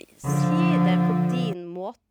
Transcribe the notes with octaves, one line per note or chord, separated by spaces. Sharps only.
D3 F3